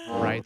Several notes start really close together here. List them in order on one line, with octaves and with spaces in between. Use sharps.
A#2 G2 E2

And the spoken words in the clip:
right?